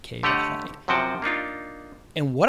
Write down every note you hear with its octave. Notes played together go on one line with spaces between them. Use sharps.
D3 A3 G4 C#5 D#5 F#5
F#2 C3 F3 F#4 G5 A5
A#3 D4 D#4 F4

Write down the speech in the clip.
cave and hide. And what